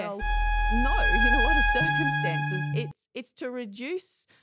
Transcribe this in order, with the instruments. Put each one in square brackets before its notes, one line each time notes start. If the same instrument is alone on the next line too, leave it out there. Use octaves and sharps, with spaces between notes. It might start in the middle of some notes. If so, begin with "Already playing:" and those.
[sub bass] E1 [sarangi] G#5
[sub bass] D3